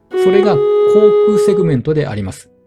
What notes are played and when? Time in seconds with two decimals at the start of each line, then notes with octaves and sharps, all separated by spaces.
0.13 F#4
0.43 G#4